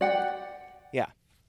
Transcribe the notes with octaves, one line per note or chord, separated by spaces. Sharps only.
D5 F#5 G5